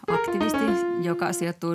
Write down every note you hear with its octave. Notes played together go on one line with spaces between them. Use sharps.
G#4
A#4
F4
D#4
C#4
F4